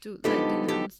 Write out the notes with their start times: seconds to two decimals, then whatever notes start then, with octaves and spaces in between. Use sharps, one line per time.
0.24 D3 F3 G#3 B3 D#4 G4 A4
0.68 G4 A4